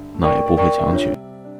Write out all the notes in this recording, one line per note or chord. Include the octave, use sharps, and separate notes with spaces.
A#4 D5 G5 C#6
A#4 D5 G5 C#6
D4 F4 C#5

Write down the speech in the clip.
那也不会强娶。”